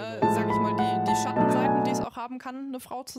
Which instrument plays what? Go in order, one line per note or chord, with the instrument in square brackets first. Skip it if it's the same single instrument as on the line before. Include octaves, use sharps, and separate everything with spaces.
[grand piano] A2 F3 G#3 A5
B5
F#5
A5
B2 F#3 A3 D4 A5
G#5